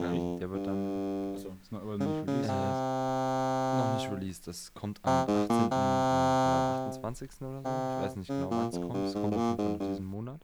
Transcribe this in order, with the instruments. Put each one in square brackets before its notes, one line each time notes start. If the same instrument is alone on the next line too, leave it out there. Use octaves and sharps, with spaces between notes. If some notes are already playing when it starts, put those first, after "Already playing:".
Already playing: [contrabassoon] F2
G2
C#3
D#3
C#3
C3
C3
G#2
A#2
C3
C3
C#3
A#2
F2
G2
G#2
G#2
A#2
G#2
G2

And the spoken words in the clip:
Ähm, der wird dann Achso. ist noch aber nicht released, Äh? Noch nicht released. Das kommt am 18. Äh, oder am 28. oder so. Ich weiß nicht genau, wann es kommt. Es kommt auf jeden Fall noch diesen Monat.